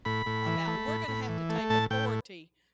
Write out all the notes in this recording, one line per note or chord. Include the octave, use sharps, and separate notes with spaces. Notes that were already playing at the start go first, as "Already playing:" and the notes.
A2 B5
A2
E3
A3
A2
A2
E3
A3
A2 A5
A2 G5